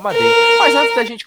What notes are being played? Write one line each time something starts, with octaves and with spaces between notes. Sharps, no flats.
A#4